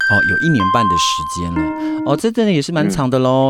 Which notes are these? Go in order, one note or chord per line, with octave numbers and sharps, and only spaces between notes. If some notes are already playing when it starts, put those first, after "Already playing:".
G6
C6
D#4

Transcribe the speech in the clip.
哦，有一年半的时间了。哦，这真的也是蛮长的喽。